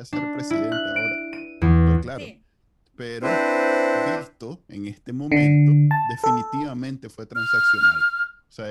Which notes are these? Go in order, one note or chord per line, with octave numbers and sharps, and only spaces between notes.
D4
E4
F#6
D7
D#7
E2
C4 D4 E4 B4 C5
D3
A5
A4
F6